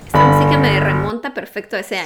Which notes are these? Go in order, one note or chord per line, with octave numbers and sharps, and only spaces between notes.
G1 B5